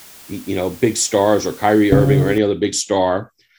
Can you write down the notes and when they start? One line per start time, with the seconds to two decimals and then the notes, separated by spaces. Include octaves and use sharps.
1.92 C#3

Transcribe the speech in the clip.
you know big stars or Kyrie Irving or any other big star.